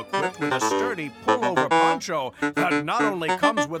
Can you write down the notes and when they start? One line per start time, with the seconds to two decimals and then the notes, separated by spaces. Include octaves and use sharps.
0.13 G3
0.22 F#3
0.41 D3
0.51 C3
0.61 A2
0.70 G2
1.28 A2
1.42 B2
1.57 C3
1.71 E3
2.42 D3
2.57 D3
2.70 D3
2.99 D3
3.28 F#3
3.43 D4
3.57 D4